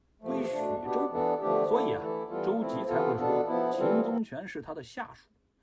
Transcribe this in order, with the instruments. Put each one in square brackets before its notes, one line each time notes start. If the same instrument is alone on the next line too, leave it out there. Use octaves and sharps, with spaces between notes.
[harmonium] E2 C3 F3 A3
B2 A3 D4
B2 B3 D4 G4
E3 B3 D4 A4
D3 F3 A3 D4 G4
D3 A3 E4 A4
E3 A3 E4 A4
E3 G3 B3 F4 A4
F3 A3 C4 E4
C3 E3 B3 F4 A4
B2 B3 D4 A4
F3 B3 E4
E3 G3 C4 F4 A4